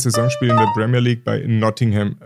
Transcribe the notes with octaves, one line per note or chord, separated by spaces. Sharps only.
D5
D#5
A5
A#5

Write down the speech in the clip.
Saisonspiel in der Premier League bei Nottingham